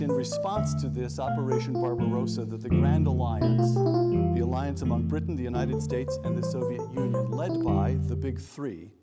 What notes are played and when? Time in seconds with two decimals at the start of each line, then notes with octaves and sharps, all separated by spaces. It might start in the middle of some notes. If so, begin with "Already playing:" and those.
Already playing: A2 E3 A3
0.09 B4
0.32 D5
0.56 E2 D3 A3 E5
1.27 B2 A3 F5
1.52 A4
1.75 F4
1.98 A2 F3 A3
2.70 F2 D3 F3 A3
3.41 B2 A3 E4
3.59 F4
3.76 G4
3.86 E4
3.94 F4
4.12 F2 E3 G3
4.83 F2 C3 E3 A3
5.54 E2 D3 A3 F4
5.73 A4
5.90 B4
6.08 C5
6.25 A2 E3 G3 C5
6.43 C5
6.62 B4
6.79 A4
6.97 B2 G3 B4
7.14 C5
7.32 A4
7.49 E4
7.68 F2 D3 G3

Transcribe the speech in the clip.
in response to this Operation Barbarossa that the Grand Alliance, the alliance among Britain, the United States, and the Soviet Union, led by the Big Three,